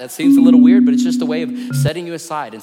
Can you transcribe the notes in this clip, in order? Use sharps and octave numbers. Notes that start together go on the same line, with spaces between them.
C#4
B3
B3
C#3